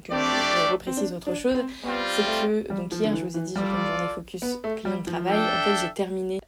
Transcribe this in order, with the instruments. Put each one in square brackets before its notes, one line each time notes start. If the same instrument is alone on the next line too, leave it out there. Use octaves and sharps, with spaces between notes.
[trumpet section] A3 D4 G4 D5 [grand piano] C4
[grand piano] C4
D4
D4
C4
[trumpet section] G3 C4 F4 [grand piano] B3
[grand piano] A3
G3
F3
D3
E3
E3
[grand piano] G3 [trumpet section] F4 A4 D5
[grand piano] B3
A3
G3
F3
[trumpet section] D4 A4 E5 G5